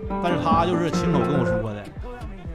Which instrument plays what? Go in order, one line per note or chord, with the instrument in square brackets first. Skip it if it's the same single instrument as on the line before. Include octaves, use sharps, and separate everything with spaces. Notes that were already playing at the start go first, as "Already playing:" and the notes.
Already playing: [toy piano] A4
[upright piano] G3
D4
A2
D4
[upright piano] F3 [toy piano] A#4
[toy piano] A4
[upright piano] F3
[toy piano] A#4
[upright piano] F3 [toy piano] C5
[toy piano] C5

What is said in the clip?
但是他就是亲口跟我说的。